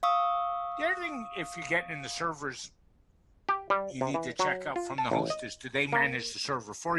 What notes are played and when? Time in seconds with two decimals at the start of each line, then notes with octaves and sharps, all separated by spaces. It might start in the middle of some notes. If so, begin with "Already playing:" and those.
0.03 F5 C#6 D#6 E6
3.49 G4
3.70 G3
4.01 C3
4.14 E3
4.39 F#3
4.76 F4
4.98 A5
5.11 A1
5.30 D#5
5.93 A#3